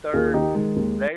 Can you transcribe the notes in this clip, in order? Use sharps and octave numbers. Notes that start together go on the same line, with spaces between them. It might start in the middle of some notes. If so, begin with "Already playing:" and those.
D#2 F4 G#4
D#3 D#4 G4
D#3 G#3
D#2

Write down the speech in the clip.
third. They